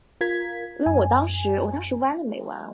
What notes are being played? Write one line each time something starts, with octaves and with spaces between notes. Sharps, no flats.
F4 A#4 G#6 B6
F#2 G#5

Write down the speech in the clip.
因为我当时我当时弯了没弯？